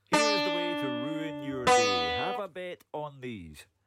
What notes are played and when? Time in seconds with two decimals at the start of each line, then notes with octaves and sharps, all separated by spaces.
0.13 D4
1.67 B3